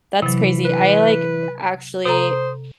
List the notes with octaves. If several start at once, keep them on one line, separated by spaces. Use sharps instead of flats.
C3 E3 F#3
B4
C3 A4 C5 A#5 D#6